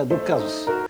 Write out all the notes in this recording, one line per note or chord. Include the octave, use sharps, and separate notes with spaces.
A3 C5
D#4
F#4 A#4